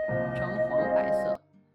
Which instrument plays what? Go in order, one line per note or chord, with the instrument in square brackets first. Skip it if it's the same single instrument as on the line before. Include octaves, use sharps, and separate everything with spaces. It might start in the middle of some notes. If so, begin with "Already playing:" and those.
Already playing: [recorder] D#5
[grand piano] C2 A#2 F3
G3 C4 F4 G#4 C5